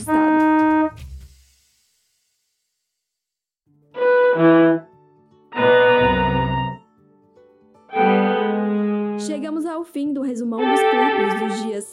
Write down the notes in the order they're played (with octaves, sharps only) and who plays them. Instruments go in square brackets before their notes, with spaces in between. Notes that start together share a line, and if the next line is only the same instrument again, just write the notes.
[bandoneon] D#4
[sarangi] B4
E3
[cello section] B2 D5 D#5 [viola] B3 B4 [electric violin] A#5
[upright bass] C2 [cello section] F#2 C3
[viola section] G3 B3 A4 G5
G#3
[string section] G4 A4